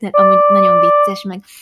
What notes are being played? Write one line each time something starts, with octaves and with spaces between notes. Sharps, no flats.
D5